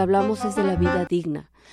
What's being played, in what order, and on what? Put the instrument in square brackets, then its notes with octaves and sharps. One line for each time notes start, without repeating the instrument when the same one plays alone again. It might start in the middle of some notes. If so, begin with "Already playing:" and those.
Already playing: [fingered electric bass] G2
[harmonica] C4
B3
D4
C#4
[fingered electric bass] F2
[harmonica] C4 D4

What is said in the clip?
hablamos es de la vida digna